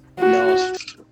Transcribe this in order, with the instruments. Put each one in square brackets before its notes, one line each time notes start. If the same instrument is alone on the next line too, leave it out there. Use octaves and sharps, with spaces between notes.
[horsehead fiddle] F#4